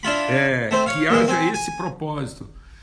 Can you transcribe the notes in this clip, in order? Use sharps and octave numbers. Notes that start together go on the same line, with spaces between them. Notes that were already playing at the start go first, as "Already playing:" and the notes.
D4 E4 F4 B5
A3 C4 C5
C#5 F5
A#2 E3 E4
C4 G#5
G#5